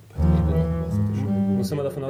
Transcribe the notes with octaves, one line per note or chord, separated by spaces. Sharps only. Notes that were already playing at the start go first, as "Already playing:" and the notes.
D#2 F3
E3
G#2
G3